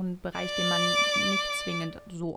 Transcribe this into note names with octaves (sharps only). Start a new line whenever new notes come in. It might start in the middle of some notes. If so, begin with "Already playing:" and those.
D5 D6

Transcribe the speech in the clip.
ein Bereich, den man nicht zwingend so